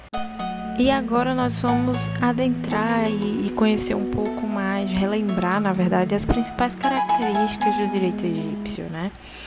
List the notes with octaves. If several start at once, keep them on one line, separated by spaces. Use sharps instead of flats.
A3 D#5 F#5
F#3 D#5 F#5
A3
A3
E3
A2
A2 F#5 A5
E3 C#5
B3
B3
E4 A4
B4
G#4
C#5
F#4 B4
B3
F#4
B3
A4 E5
E5
E5
E4
A3 C#5 E5
D#3
A3
D#3
E4 D#5 F#5
F#3
E4 E5 G#5
G#5 B5
E4 G#5 B5
F#5 A5
G#3 E5 G#5
B3 G#5 B5
G#3
G#3
E4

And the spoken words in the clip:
E agora nós vamos adentrar e, conhecer um pouco mais, relembrar, na verdade, as principais características do direito egípcio, né?